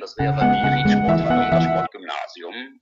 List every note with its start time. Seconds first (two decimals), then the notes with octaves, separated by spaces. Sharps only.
0.19 C#3 F#5
0.41 G#3 B3 F#5
0.63 C#3 F#5
0.85 G#3 B3
1.08 E3 E5
1.30 B3 F#5
1.52 E3 E5